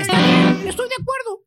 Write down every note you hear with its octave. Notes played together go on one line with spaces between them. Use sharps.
F3 G3 B3 D4 F#4